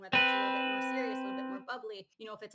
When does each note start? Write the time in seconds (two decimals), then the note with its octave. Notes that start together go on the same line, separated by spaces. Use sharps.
0.13 C4 B4